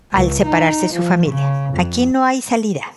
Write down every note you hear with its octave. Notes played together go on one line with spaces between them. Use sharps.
C#2
D#4
F3
C#3
F2